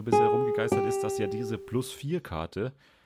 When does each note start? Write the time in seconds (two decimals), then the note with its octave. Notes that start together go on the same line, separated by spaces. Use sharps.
0.12 G#4
0.72 G4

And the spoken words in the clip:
ein bisschen rumgegeistert ist, dass ja diese Plus-4-Karte,